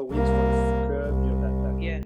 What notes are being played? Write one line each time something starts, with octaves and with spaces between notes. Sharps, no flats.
C2 A#3
C2